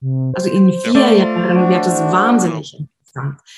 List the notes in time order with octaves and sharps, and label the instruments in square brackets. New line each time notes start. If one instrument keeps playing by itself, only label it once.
[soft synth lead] C3
C5
[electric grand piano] A3 D5
[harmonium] F4
D4 F#4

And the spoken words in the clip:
Also in vier ja. Jahren wird es wahnsinnig ja. interessant,